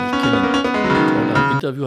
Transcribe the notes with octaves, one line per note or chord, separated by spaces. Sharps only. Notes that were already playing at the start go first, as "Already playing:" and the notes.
Already playing: B3
C#4
C#4
B3
A#3
C#4
B3
G#3
F#3
C#3
D#3
C#3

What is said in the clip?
nicht kennen, in einem Interview